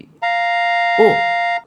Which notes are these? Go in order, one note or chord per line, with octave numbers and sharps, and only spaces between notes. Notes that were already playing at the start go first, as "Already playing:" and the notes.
F5 A#5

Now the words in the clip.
を